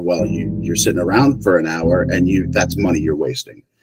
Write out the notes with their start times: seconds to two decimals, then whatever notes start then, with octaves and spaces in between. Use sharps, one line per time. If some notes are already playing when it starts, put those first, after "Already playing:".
0.19 A#1 G#2 E3 G3
1.83 E1 E2 C3